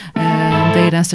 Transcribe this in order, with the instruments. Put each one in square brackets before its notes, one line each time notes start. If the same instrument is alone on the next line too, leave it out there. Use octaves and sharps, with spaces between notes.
[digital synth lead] A3 [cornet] A4
[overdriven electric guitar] G#2 [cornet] E4 [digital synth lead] A4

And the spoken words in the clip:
uh, da herança